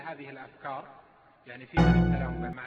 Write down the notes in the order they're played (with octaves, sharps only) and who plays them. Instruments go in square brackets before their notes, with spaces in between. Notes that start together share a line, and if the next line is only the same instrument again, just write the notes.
[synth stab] B1 F3 F#5 [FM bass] E3